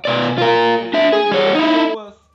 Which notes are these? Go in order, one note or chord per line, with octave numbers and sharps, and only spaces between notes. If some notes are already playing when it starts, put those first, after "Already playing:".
B2 D5
F4 A#4
D4 E5
G#4
G3 C#5
D#4 E4